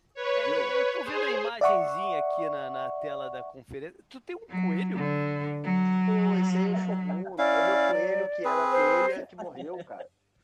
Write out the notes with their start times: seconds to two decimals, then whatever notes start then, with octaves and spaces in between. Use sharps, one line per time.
0.14 B4 C#5
1.01 G#4 C5
1.61 D5 E5 F#5 C#6
4.49 F#3
4.95 D3
5.64 F#3
7.38 C#4 E4 D5 F5
7.92 F#3
8.45 C4 G#4 B4
8.72 C5